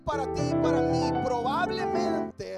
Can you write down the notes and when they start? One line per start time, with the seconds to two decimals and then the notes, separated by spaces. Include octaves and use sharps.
0.12 E2 A4
0.24 G4
0.37 C3 E3 D4
0.51 E4
0.63 E2 B4
0.76 F#5
0.89 C3 E3 G5
1.02 A5
1.15 G2 F#5
1.40 D3 A3 C4
1.66 G2 A4
1.80 G4
1.93 D3 A3 C4 F#4
2.05 E4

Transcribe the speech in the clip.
para ti y para mí probablemente,